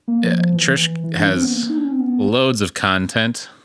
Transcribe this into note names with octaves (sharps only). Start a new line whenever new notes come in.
A#3
F3
F3
E3
E3
D4
C#4
C4
B3
A#3
D#4
D4
C#4
C4
B3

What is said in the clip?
uh, Trish has loads of content